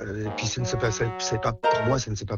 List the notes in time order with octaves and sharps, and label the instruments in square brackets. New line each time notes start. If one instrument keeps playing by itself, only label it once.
[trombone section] D#2 G#2
F#3
[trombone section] A3 A#4 [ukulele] C5 D#5 A#5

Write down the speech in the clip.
euh, Et puis ça ne s'est pas, c'est pas pour moi, ça ne s'est pas